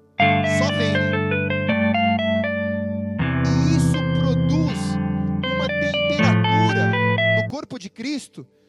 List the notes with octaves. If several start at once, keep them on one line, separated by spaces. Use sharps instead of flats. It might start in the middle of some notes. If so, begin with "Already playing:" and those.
G2 D3 A3 F5
E5
D5
C5
A4
B4
C5
G2 F3 A3 D5
F5
E5
D5
E2 C3 E3
C5
F2 D3 G3
C5
D5
D5
A2 F3 A3
A4
G4
B4
E5